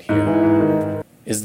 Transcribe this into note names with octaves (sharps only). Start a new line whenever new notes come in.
G#2
E3
G#2
D#3